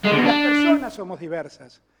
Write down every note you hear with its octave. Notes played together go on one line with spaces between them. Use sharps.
G#3
D3
B2
D4